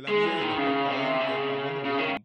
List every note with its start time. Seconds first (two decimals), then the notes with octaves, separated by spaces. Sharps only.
0.08 G#3
0.25 E3
0.41 D#3
0.57 C#3
0.89 C3
1.21 C#3
1.85 C#3
1.98 D#3